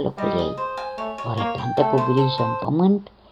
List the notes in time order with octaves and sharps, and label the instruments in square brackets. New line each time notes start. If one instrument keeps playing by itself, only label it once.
[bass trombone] G3 [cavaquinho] D#5
[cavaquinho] G#4
C5
G#5
[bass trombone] A3 [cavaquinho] C#5
[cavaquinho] C#5
[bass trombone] A#3 [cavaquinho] C#5
[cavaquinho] G5
[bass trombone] A3 [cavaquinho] A4
[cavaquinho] C5
A4
C5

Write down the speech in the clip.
locul ei. O replantă cu grijă în pământ